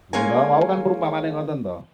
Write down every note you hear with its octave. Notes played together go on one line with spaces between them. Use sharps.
G#3 A#3 C#4 G#5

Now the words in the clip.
Gitu. Mau kan perumpamaan yang ngoten to.